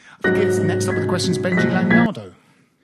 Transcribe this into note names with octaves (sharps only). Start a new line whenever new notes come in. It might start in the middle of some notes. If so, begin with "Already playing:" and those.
G#2 F#3 F#6 A#6
G#2 F#3
G#2 F#3 G#6 B6
G#2 F#3
B6
A#2 F3 G#3 F#6 A#6
A#2 F3 G#6 B6